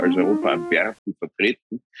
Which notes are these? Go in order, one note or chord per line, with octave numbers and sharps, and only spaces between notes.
C4
C#4
D4
D#4
F4